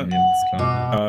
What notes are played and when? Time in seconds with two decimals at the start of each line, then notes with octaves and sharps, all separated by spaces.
0.11 F#5
0.59 B2 D#5 D6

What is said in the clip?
Problem, ist klar. Ja.